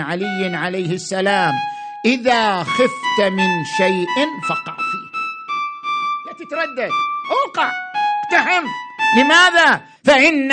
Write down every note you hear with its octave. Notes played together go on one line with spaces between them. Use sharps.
F#5
G#5
B5
C#6
B5
A5
A5
B5
E6
E6
E6
D6
D6
E6
D6
C#6
F#5
G#5
A5
B5
A5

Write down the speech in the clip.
علي عليه السلام إذا خفت من شيء فقع فيه. لا تتردد. أوقع. اقتحم. لماذا؟ فإن